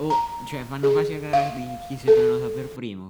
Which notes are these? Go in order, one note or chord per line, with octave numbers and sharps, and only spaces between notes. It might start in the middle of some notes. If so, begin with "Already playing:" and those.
A#5
G#4
F5
A4